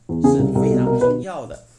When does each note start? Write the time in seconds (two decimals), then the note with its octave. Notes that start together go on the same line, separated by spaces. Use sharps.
0.09 E2
0.24 C#3 G#4
0.39 C2
0.55 C2
0.62 A4
0.70 B2
0.86 B2 A#4
1.01 B4